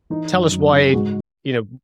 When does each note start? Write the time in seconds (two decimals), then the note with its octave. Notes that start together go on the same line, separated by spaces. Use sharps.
0.10 E3 D#4
0.32 F#2
0.51 F#2
0.73 C#3
0.87 G#4
0.94 G#2 F#4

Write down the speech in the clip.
tell us why you know,